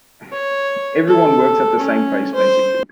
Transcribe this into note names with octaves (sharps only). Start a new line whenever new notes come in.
C#5
A4
C#4
C5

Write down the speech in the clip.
everyone works at the same pace, basically.